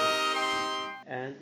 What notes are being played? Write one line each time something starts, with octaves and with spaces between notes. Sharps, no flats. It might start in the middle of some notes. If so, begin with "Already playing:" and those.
Already playing: C4 D#4 G4 A#4 D#5
G5 C6